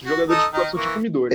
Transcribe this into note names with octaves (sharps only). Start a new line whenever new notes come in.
F#4
D#4 A4 D#6
D#3 D#4
E3 A#3 C#6